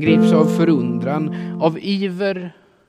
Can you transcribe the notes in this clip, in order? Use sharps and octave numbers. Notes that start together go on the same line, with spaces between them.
F3 A3 F4 B4